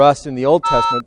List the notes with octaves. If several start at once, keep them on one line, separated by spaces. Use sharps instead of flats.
A#5 E6